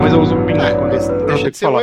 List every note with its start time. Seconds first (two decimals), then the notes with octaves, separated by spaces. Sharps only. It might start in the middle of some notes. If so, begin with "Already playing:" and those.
Already playing: A1 G2 F#3 B3 F#4
0.10 E4
0.30 B4
0.50 D5
0.64 D5
0.70 C#5
0.91 C#5
1.09 B4
1.23 A4